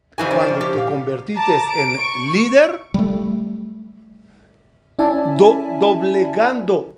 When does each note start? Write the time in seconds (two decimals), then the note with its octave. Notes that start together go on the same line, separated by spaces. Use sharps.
0.18 F2 E3 G4 C5 C#5 G#5
0.31 D4
0.45 D#3 F3 C#4
0.61 G4
0.74 A#2 F5
1.35 A5 A#5 D6
1.69 D7
1.99 C#6
2.94 G3 A3
4.99 C#4 E4 D5 E5 G#5 A5